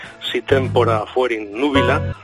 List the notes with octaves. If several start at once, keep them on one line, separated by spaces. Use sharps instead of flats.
G#2 D#3 G3
F#2 C#3 F3 A3 B4 C#5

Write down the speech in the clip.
si tempora fuerin nubila,